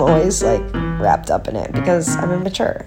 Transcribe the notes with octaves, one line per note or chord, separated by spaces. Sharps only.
E3
G3
E3
C#3
D#3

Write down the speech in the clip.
always like wrapped up in it because I'm immature.